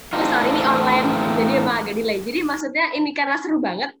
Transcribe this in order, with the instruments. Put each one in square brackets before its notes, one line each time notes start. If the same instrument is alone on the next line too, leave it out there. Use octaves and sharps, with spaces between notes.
[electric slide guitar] A2 E3 C4 D4 D#4 F4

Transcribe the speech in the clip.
Oh, sorry ini online jadi emang agak delay. Jadi maksudnya ini karena seru banget.